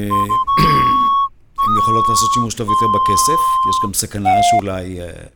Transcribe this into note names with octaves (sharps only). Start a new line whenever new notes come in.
C6
C6
C#6
C#6
D#6
C#6
C6
F#5
F5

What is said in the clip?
הן יכולות לעשות שימוש טוב יותר בכסף, יש גם סכנה שאולי